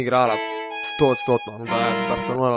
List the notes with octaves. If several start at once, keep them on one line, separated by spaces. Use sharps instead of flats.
E4 A4
G#5
F#3 G3 E4 F4 A#4